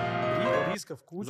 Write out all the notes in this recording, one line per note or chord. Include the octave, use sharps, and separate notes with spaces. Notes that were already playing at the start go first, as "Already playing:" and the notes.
Already playing: C2 A#2 F3 D#5 F5
D#5
C5
F3 C#5